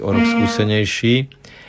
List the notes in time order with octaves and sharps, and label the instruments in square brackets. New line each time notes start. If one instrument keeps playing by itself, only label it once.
[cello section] A#3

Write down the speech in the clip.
o rok skúsenejší